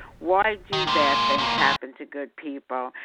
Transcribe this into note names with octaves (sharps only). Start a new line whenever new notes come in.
D#3
G#3 A#3
C#2 A#3
D#3 G#3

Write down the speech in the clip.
Why do bad things happen to good people?